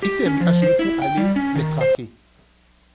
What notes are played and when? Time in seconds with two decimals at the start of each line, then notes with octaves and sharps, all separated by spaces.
0.02 G4
0.26 C#4
0.40 F3
0.62 C5
0.79 E4
1.02 G5
1.17 G3
1.36 C#4
1.55 D#3
1.81 C5